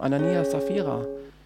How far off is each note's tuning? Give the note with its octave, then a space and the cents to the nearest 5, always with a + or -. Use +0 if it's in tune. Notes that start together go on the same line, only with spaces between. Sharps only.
C#4 +0 G#4 +0 C#5 +0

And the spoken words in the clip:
Ananias, Sapphira.